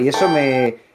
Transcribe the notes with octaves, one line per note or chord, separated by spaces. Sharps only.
A3 G5